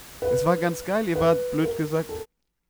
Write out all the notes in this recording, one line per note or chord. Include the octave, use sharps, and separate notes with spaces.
B4
B4
A#4
A4